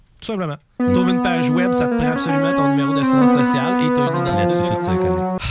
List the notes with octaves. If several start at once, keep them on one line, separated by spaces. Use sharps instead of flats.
B3
A#3
B3
C#4
C#4
C4
B3
B3
E3
F3
F#3